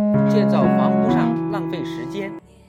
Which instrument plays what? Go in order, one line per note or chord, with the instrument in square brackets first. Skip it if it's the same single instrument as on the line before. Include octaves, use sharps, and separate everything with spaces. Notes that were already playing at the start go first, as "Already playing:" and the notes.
Already playing: [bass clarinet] G#3
[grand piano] C#3
F#3 C#4 F#4 C#5
[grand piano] E3 [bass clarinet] B3
[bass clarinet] A#3